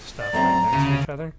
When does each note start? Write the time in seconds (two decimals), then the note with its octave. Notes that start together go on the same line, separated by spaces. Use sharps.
0.19 D5
0.33 F#2 A3 C4 A#5
0.73 D2 C#3 C#4